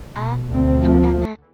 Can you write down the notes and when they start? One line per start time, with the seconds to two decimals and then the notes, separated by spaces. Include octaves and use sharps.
0.15 B2
0.49 D2 C4
0.81 F3